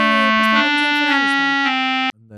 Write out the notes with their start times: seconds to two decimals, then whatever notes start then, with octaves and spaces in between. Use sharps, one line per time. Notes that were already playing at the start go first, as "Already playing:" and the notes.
Already playing: A3
0.54 D4
1.09 C#4
1.64 C4